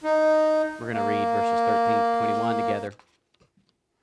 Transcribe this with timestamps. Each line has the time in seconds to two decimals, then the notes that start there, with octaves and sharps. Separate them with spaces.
0.04 D#4
0.92 A#3